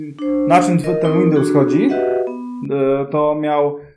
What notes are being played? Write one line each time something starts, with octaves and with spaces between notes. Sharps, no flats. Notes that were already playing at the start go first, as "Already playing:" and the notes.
D4 C5
A#4 D#5
C4 D#4 A#4
D4 F#4 G#4
F#4 G4 B4 D#5 E5 F#5
B3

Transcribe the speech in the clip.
na czym ten Windows chodzi, e, to miał